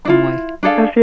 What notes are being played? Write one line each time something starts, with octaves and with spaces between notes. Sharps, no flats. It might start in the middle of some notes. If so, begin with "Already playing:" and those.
D4 E4 F4
D4 G#4 A4 F5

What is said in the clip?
como él. Así